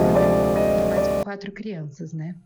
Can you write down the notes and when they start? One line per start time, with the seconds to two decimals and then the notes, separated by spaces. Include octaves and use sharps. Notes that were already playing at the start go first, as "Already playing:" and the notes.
Already playing: D2 C3 F3 G#3 D#5
0.15 D5
0.56 D#5
0.97 D5